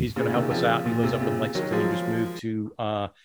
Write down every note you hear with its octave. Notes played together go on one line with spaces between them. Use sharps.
A#2 C#3
C#3
C3 D#3
C#3 F3
A#2
C3
A#2 C#3
D#3 F#3
F3 G#3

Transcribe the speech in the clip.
he's going to help us out. And he lives up in Lexington and just moved to uh,